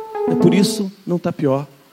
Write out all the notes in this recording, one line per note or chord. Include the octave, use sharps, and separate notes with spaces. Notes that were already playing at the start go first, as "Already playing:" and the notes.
Already playing: A4
G#4
B3
A3